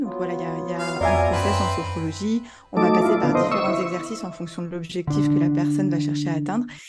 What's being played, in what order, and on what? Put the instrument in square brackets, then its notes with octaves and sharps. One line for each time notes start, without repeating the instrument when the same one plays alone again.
[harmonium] F#3 B3 F4
[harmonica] F5
[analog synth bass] F2 [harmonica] A#4 [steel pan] D5 E5 G#5
[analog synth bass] F#2 [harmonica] C4 B4
[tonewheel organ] F#3 A3 D#4 A4 D6
E4 F4
D3 B3
C5 D#5
C#6 E6
E4
[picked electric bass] D3 D4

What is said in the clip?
Donc, voilà, il y a, y a un process en sophrologie. On va passer par différents exercices en fonction de l'objectif que la personne va chercher à atteindre,